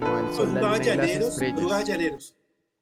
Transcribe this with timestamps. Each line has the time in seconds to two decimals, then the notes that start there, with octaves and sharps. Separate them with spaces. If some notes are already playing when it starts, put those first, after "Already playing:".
0.02 D3 F3 A4 B4
1.03 D#5 E5
1.40 C#4